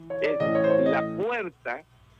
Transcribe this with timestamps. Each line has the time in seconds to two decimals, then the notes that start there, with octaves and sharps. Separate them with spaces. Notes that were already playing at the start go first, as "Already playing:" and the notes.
Already playing: E3
0.10 C#5
0.25 D5
0.40 A2 E3 A3 C#4 D#5
0.55 C#5
0.64 C5
0.70 C#5
0.86 D#5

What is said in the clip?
es la puerta